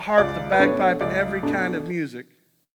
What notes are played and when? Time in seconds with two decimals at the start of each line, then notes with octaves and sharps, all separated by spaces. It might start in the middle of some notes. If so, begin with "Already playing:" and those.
0.18 C#2 D5
0.53 B4
0.59 B2 A3 D4 C#5
1.01 C#2 D5
1.43 B2 A3 D4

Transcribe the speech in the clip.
harp, the bagpipe, and every kind of music,